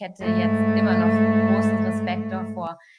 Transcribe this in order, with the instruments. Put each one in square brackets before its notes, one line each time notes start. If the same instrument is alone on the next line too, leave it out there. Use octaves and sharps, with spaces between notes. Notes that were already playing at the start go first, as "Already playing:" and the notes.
[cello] G#2 A3